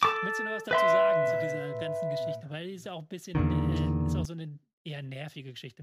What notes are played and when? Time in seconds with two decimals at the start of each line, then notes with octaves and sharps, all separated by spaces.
0.03 A4 D6
0.71 B4 E5 C6
3.35 E2 A#2 D3 D#3